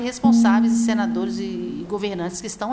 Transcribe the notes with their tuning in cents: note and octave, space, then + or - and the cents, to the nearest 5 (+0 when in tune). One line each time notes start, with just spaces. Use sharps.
A#3 -15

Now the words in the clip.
responsáveis, e senadores e governantes que estão